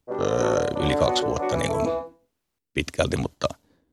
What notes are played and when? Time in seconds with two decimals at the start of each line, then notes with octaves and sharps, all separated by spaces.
0.08 B2 G3 D4
0.24 D3
0.40 F#3 B3 D4 F#4
0.56 D3
0.73 F#3 B3 D4 F#4
0.88 D3
1.05 F#3 B3 D4 F#4
1.22 D3
1.37 F#3 B3 D4 F#4
1.53 E3
1.69 A3 E4
1.86 E3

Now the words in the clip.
ö, yli kaksi vuotta niin kuin pitkälti, mutta